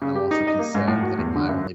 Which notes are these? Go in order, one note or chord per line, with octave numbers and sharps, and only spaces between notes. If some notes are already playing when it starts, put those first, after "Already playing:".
C#3
G4
D#4
D#5
A#3
G#2
A2
F#4
E2
D3
F#2